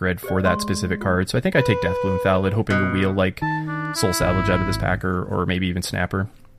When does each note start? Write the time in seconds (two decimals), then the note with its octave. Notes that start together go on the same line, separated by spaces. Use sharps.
0.24 G4 C5 D5
0.46 G#3 C6 C#6
1.01 F4
1.55 B4
2.70 B2
3.42 D#3 A5
3.68 D4
3.96 E4
4.21 G#1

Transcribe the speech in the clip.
red for that specific card. So I think I take Deathbloom Thallid, hoping to wheel like Soul Salvage out of this packer, or maybe even Snapper.